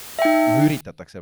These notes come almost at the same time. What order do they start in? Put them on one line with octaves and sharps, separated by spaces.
E5 G5 D#4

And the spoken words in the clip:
noh, üritatakse